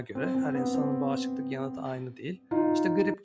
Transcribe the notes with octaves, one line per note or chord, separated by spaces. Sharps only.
C4
C4
B3
C4
D#4 F4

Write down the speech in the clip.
göre. Her insanın bağışıklık yanıtı aynı değil. İşte grip